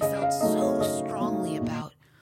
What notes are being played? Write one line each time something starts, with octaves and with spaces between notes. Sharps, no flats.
C#3 D#5
F5
F#3 A3 D#4 D#5
C#5
C#3 D#5
F#3 A3 D#4
A#2